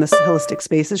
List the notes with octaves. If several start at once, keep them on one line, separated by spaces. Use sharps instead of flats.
D5